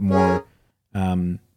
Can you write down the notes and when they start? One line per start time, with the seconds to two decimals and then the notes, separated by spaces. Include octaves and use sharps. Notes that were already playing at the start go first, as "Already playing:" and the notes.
0.10 C#4
0.13 G#4
0.17 A#4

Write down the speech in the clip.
more um,